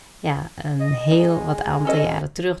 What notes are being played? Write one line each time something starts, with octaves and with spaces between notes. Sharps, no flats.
D#5
G#3 D#4
C#4 A4 D#5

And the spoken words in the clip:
ja, een heel wat aantal jaren terug.